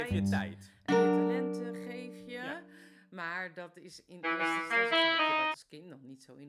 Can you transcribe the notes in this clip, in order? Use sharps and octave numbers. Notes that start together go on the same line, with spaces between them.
G2
F#3 D4 A#4
E3
E3
A#3
E4
D#4